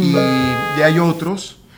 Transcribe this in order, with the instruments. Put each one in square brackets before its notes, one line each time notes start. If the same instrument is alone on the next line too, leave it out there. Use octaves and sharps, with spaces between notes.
[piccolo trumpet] G#4 [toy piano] A4 B4 D#5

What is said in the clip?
Y, ya hay otros